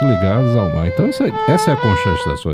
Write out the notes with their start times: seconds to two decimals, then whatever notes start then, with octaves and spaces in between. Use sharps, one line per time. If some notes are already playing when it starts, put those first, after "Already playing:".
Already playing: E5
0.38 D5
0.85 C5
1.33 A4
1.81 B4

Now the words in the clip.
ligados ao mar. Então, é, essa é a constante da sua